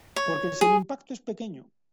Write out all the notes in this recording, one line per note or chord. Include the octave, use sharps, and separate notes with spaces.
C#5
G#4